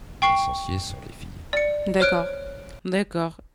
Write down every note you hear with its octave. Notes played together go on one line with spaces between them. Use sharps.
G5 C#6 C7
D5 C#7
C5 C#5 F6 F#6 D7